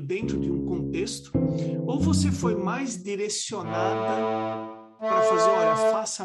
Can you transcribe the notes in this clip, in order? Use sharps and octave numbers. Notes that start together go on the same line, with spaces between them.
C#2
D3 E3 C4
F#2 D#3
F3
A2
A3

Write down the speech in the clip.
dentro de um contexto, ou você foi mais direcionada para fazer, olha, faça